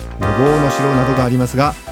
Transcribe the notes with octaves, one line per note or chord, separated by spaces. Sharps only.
A#3 C#4 F4 G4 D#5